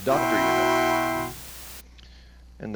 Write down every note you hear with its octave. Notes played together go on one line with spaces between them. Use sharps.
B2 E4 F#4 E5 G5 C6